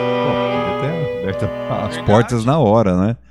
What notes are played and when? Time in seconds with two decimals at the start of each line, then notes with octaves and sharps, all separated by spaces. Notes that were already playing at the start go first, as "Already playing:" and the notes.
Already playing: B2 G3 B4
0.50 G#4
0.89 B4
1.28 B2 G#3 D5